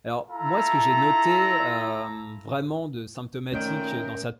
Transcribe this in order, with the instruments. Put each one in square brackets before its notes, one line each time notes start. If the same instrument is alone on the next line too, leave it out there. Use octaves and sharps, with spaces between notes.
[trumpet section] E4 F4 A4 A#5
[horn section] A#2 D#3 [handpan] A3 C#4 [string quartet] A#4 [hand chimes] C#5 G6 D7